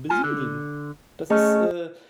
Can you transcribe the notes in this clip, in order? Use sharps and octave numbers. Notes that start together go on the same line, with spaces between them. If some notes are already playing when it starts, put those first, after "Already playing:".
F4 G#5
D3
A3 C#4 G#4 D#5